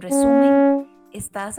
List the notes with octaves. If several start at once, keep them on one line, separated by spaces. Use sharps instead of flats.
C#4